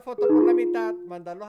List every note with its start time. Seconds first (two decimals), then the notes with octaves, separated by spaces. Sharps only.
0.18 G#4
0.24 B4
0.29 D#4
0.35 G#4
0.41 F4